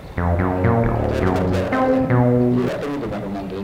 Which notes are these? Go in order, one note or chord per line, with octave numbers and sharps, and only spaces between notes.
F2
F#2
A#2
D1
F#2
C4
B2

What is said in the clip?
Ada hukum tidak tahu ya. Iya, itu bukan mantap.